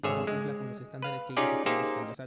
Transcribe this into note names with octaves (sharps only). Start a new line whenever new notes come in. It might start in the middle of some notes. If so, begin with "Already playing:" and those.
G#1 D3 G#4 C#5 E5
G#3
B4 F5
C#4 D#4 F4 G4 G#4 D5
A#3 D#4 G4 G#4 C5 E5